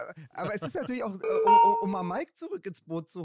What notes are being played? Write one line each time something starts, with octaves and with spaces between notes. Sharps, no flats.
A4
A4
A#5